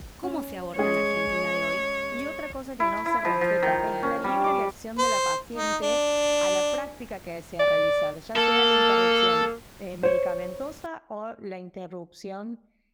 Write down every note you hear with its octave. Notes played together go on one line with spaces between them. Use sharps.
C#4
G#3 C#4 G#4 C#5
E4
E4
F3
F3
D#3
C#4
G3
D6
C5
D#4
D4
D5
A#3 A4
C5 C#5